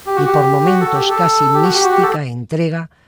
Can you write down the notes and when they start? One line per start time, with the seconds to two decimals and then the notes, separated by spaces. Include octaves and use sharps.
0.06 G4
0.16 F#4
0.26 G4
0.65 F#4
0.80 A4
0.94 G4
1.10 A4
1.54 G4
1.63 F#4
1.73 G4
1.83 F#4
1.92 G4
2.03 A4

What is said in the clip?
y por momentos casi mística entrega